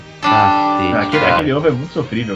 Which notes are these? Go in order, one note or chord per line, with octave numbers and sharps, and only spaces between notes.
G3 D4 A4
F4 B4 C5 F5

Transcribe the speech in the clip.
Cacete. Aquele, cara. aquele ovo é muito sofrível.